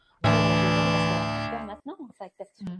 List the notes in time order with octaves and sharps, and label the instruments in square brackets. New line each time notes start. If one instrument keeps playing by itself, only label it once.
[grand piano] D2 [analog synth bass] A2 [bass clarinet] E3 [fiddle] D4